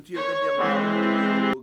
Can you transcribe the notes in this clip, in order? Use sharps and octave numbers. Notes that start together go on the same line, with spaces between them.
C#5
E3 G#3 C4